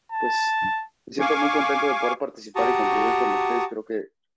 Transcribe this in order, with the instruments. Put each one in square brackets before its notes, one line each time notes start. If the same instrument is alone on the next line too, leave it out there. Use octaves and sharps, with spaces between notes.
[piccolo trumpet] A5
[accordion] F5 G#5 C#6 D6
[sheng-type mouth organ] F#4 G4 A5 A#5 C#6 D#6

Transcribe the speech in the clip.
pues, me siento muy contento de poder participar y contribuir con ustedes. Creo que